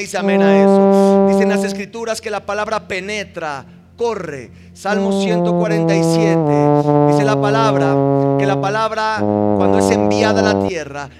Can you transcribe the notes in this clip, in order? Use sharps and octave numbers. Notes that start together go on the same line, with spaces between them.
G3
G3
F3
E3
D3
D3
C#3
G#2
G2
G#2
G2